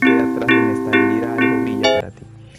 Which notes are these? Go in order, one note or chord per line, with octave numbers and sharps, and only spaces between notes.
C4 E4 G4
C4 E4 G4
C4 E4 G4
C4 E4 G4
G#4 C5 E5 G#5